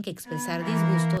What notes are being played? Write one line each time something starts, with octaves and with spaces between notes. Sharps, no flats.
B3
E3 A#3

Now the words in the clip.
que expresar disgusto